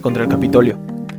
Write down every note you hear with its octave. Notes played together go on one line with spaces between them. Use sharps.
F#1 F#2 C#3
C#3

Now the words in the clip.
contra el Capitolio.